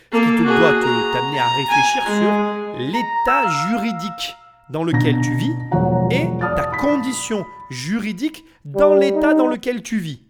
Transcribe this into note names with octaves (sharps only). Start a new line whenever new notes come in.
A#3 A4
F#4 G#4
A#5
A#5
G#5
G#3
A#5
E6
F5
B2 D4 A5 A#5 A#6
E1 F3 F#3 C#5 F#5 A#5
D5 A5 D#6 F6 A6
B5 B6
G3
D#4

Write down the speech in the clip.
Ce qui te doit t'amener à réfléchir sur l'état juridique dans lequel tu vis et ta condition juridique dans l'état dans lequel tu vis.